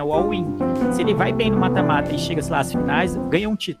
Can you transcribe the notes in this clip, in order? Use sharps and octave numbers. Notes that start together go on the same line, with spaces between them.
G4
G2 F4
G2
G2
F3 C4
F3
B3
F3
C2 A3
C2
C3
C2 A3
B3
C2
B3
C2 D4
F2
C3
E3
C3
F2
F2
F2 B3
F2
B3
F3
C4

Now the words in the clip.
O all-in. Se ele vai bem no mata-mata e chega, sei lá, às finais, ganha um título,